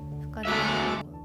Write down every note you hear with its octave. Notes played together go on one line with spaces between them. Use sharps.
G#3 A3 F#4 E5 D6